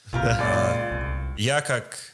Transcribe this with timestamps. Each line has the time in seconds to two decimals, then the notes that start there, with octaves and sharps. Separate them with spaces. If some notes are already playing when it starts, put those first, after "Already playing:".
0.13 C2 G2 B2 F4 G4 A#4
0.39 C#2 A#2 D5
0.53 F4
0.91 C2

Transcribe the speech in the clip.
Да. А, я, как,